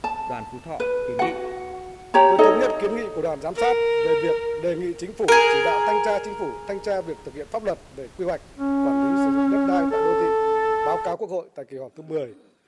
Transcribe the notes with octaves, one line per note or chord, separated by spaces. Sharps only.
A5
B4
F#4 F#5
G4 C#5 A#5
D#4 A4 C#5 D#5
A#4
G#4 A#4
C#4
A4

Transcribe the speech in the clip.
đoàn Phú Thọ kiến nghị. Tôi thống nhất kiến nghị của đoàn giám sát về việc đề nghị chính phủ chỉ đạo thanh tra chính phủ thanh tra việc thực hiện pháp luật về quy hoạch, quản lý sử dụng đất đai tại đô thị báo cáo Quốc hội tại kỳ họp thứ 10.